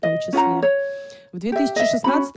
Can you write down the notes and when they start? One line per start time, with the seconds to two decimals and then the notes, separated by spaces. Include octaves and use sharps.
0.03 D#5
0.33 C#4 F4 F#5 A#5
0.62 C#5
1.52 G4 E5
1.76 D#5 E5
2.04 C#4 F#4 B5